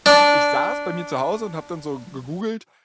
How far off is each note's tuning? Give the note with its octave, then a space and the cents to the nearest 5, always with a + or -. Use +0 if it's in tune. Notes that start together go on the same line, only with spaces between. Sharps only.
D4 -15